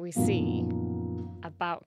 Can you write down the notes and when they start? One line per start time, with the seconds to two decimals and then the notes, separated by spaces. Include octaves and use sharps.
0.15 F#2 A#2 D#3 F3 A#3 B3